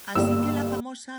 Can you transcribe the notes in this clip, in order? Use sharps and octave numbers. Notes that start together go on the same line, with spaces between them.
G1 G2 G3 A#3 E6